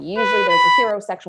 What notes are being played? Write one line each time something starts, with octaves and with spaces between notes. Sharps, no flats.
B4
B5